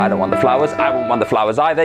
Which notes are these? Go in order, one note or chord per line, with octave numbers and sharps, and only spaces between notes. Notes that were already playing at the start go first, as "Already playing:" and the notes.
Already playing: G3
E4
E4